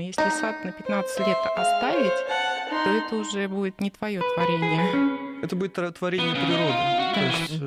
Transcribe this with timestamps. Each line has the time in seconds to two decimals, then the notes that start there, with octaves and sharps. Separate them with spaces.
0.18 D#4
0.85 C5
1.17 E5 C6
1.55 G#3 F5
1.89 C5 C#5
2.28 F#5 A5
2.69 D#4 C6
4.21 B4
4.40 B4
4.62 G#4
4.78 B4
4.93 C#4
6.19 B3
6.35 C#3
6.51 D#4
6.69 F4
6.99 F#4
7.14 E4
7.30 E3